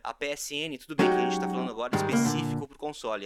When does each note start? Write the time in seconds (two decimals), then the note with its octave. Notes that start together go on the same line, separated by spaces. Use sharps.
0.99 F#3 G#3 C#4 D#4 F#4 G4
1.93 G#2 D#3 G3 G#3
2.12 C#2 A#3
2.25 A#2 D3